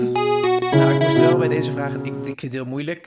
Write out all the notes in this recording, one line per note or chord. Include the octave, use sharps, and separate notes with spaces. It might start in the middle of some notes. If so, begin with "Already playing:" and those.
Already playing: B2
G#4
F#4
F#4
C#3 E4
E4
B2